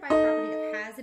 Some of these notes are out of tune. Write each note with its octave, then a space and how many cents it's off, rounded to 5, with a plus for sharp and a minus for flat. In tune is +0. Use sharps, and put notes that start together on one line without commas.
D#4 +0 A4 +0 D#5 +5